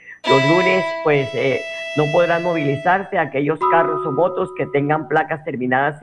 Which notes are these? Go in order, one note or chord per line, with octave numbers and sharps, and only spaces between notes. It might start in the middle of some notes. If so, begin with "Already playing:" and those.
E4
E5
F#4 B5 D#6 E6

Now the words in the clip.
Los lunes, pues, eh, no podrán movilizarse aquellos carros o motos que tengan placas terminadas